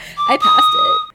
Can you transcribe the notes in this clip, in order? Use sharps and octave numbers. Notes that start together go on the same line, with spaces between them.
D6
D#6